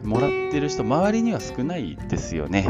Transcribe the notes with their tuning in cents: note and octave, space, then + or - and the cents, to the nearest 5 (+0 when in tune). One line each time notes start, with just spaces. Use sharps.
F#4 +35